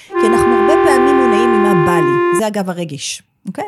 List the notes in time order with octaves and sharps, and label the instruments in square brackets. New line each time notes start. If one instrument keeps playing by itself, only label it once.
[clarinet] F4 [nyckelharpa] G4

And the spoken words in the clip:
כי אנחנו הרבה פעמים מונעים ממה בא לי, זה אגב הרגש, אוקיי?